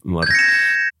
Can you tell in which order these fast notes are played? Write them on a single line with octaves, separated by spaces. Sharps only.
G6 G#6 A#6 C#7 E7